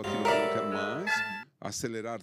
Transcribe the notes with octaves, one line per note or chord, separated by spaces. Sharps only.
G#2 F#3 G3 F4
A4 A#4 D5 E5 B5
G#3
A5 F6 G#6 B6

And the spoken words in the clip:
aquilo que não quer mais, acelerar